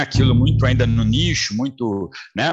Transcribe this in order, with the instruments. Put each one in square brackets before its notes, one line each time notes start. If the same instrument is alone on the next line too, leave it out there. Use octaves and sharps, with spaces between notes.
[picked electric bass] A1 D2 A2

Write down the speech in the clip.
Aquilo muito ainda no nicho, muito, né?